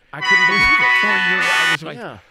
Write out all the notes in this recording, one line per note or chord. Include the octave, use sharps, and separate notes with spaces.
B3 F#4 B5
C#6
B3 F#4 B5
A5
G3 B3 D4 F#4